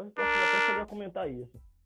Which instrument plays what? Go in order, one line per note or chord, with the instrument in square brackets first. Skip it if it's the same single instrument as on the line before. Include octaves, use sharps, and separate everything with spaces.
[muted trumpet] D4 [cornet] A#4